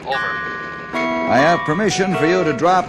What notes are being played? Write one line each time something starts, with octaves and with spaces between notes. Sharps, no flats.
C6 D6 F#6 G#6 A#6
B3 E4 E5 C#6 C7 C#7
B5 C#6 D6 A#6
F#5
A4 A#4 E5 C#6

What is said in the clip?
Over. I have permission for you to drop